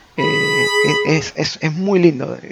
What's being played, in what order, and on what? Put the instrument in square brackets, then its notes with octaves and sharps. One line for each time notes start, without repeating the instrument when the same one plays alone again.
[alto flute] G#4 [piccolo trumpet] B5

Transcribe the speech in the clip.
Eh, es, es, es, muy lindo.